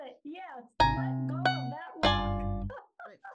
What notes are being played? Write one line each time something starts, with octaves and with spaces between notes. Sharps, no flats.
G#1 C3 G#5 A#5
C3
F#5
F#1 G2 F4 D5 G#5